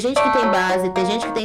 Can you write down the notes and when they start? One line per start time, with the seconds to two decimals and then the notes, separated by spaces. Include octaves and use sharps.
0.16 A3 D5
0.43 F#3
0.69 F#3
0.96 A#3
1.22 D#3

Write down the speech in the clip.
gente que tem base, ter gente que tem